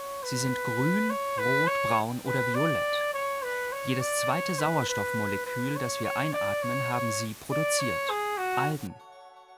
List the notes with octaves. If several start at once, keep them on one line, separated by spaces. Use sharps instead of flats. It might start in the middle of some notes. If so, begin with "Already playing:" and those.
Already playing: C#5
B4
C#5
B4
C#5
B4
D5
C#5
B4
C#5
D5
C#5
B4
B4
B4
C#5
C#5
D5
C#5
C#5
D5
C#5
G#4
F#4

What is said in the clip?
sie sind grün, rot, braun oder violett. Jedes zweite Sauerstoffmolekül, das wir einatmen, haben sie produziert. Algen.